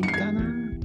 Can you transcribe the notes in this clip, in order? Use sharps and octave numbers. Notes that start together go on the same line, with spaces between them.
C#7
C7
G#6